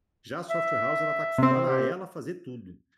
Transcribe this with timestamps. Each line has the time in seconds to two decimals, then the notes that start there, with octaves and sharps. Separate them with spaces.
0.50 E5
1.38 C3 C4
1.67 G4